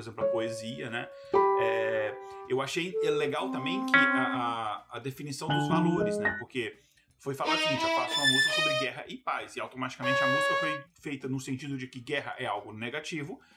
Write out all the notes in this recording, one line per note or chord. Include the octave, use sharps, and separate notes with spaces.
C#5
G4 B5
A4
C4
C#4
D3 G#5 F#6 F#7 G7
D#3 F3
G#3 D#5
F#6 A6 A#6
D#4
E4
A6
D#5
C#5